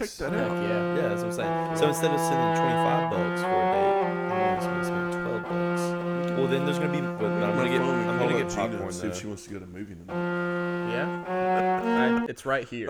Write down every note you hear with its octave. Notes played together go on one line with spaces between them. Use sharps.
F3
E3
E3
E3
F3
F#3
G3
F3
F#3
F3
F3
F3
F3
F3
F#3
A#3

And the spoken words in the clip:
I'll check that Heck out. yeah. Yeah, that's what I'm saying. yeah. So instead of spending 25 bucks for a date, I'm only going to spend 12 bucks. Let me get Well, my then there's going to be, but Let me I'm going my to get, phone and I'm call going to up get Gina popcorn and see though. if she wants to go to a movie tonight. Yeah? I, it's right here.